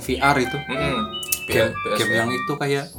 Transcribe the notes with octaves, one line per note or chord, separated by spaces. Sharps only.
C7
G5
E5
D#6
F#7
E7
G#6
D6
A#6
D6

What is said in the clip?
VR itu. Mm-mm. Game, PS game yang itu kayak